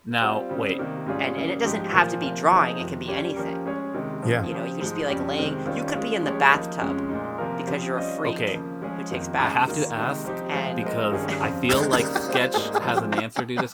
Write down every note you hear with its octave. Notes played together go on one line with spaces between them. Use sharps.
G3 C4 F4
C#3 G3 C4
C3 D#3 A#3
G#2 G3 C#4 F4 G#4
C#3 G3 A#3
G#2 F3 G#3 D#4 G4
A#2 F3 A#3
C3 F3 A#3 F4
C3 F3 C4 D#4 G#4
F2 C3 D#3
G3 C#4 G4 C#5
F3 A#3 C#4 G4 A#4
G#3 C#4 G#4 C#5
C3 D#3 G#3
C#3 F3 C4
C#3 F3 C4 G4
G#2 F3 G#3 D#4
F2 C#3 G3 C#4 G4
C3 D#3 G#3 C4
D#3 G3 C#4 F4 C5
G#3 C#4 F4
F3 G#3 C#4 G4 C#5
F3 A#3 D#4
F2 C#3 G#3 C#4
A#2 G#3 D#4
C3 F3 A#3 F4 A#4
C#3 F3 C4 G4
G3 C#4 F4 C5 D#5
F3 C4 D#4
C#3 F3 A#3
F3 G#3 C#4 G#4
F2 D#3 A#3 D#4
C#3 G#3 D#4
D#3 A#3 F4 A#4
C3 D#3 G#3 D#4
F3 C4 D#4 G4
F3 G#3 C4 F4
G#3 C4 F4 A#4 D#5
G2 D#3 G3 C#4 G#4
F2 C#3 F3 C4 F4
D#3 G#3 C4 D#4 G4
C#3 G3 A#3 D#4
G3 C4 F4 C5
G#2 G3 A#3 D#4 G#4
A#2 F3 G#3 C4 F4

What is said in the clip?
Now, wait. And and it doesn't have to be drawing, it can be anything. Yeah. You know, you could just be like laying you could be in the bathtub because you're a freak Okay. who takes baths. I have to ask And- because I feel like Sketch has an answer to this